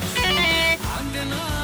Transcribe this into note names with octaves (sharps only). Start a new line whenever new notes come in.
B4
F#4
D5
F4
E4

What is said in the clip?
σου. Αν δεν να